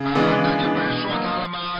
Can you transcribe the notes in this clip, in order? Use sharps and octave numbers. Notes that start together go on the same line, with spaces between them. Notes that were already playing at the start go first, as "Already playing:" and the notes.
Already playing: C#3
E3 G#3 B3 D4
C#3
E3 G#3 B3 D4
B2
F#3 A#3